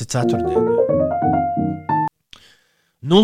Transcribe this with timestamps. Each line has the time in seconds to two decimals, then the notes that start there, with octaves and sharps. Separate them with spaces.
0.22 A#2 F3 F4
0.33 F4
0.44 F#4
0.55 A#2 F3 A4
0.66 A#4
0.78 C5
0.88 F2 D#3 C#5
0.99 D#5
1.11 F5
1.22 F2 D#3 F#5
1.33 F5
1.56 F#2 D#3
1.89 D#3 A5